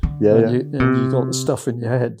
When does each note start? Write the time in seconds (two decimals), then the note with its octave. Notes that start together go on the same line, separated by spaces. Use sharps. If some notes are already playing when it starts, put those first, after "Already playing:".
0.03 D3
0.80 C3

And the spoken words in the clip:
Yeah, and yeah. You, and you got the stuff in your head.